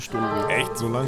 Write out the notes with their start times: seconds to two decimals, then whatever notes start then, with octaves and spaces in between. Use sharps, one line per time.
0.14 G4
0.22 G#3
0.31 A4